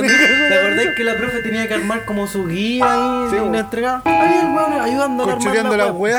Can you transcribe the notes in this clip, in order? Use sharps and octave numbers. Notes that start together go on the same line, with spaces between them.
G6 A6 C7 F7
G5 B5 D#6 E6
E4 G#5 D#7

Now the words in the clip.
¿Te acordáis que la profe tenía que armar como su guía y, Sí, y nos entregaba? Ahí el weón ayudando a armar la la wea.